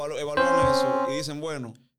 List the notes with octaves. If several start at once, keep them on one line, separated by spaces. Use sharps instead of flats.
C4 C#4 C5